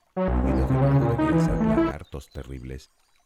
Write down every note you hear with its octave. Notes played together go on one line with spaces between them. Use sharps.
F#3
B1
C2
C3
C#3
A#2
D#4
E3
G1
A3
E4